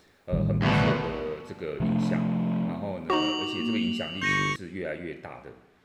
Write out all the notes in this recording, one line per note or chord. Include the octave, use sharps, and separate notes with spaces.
A1 D#3 G3
D2 B2
C3 F3 A3 D4
D#4 F#4 D6 F7 F#7
A#3
G1 C#6 G6 A#6 D#7